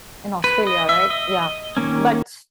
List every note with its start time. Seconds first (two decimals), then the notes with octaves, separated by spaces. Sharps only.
0.44 B4
0.67 D#5
0.89 E5
1.10 D#5
1.77 D#3 A#3 C#4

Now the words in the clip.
in Australia, right? Yeah, but